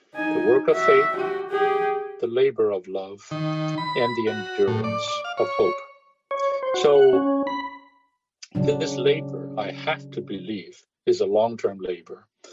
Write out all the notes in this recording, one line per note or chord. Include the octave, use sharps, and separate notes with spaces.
D#4 G#5
F#4 E5
F#4 G4
G4 G#4
D#3
B5
F#4
A2
D5
D5
F5
C#5
C#5
C5
F#4
F#5
C#4
B5
C#3 F#3 D4